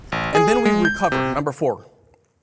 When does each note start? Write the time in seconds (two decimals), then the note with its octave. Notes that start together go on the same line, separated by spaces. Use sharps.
0.12 A1
0.35 G#4
0.65 G#3
0.85 G6
1.12 C3